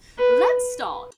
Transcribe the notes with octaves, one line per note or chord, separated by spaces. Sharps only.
B4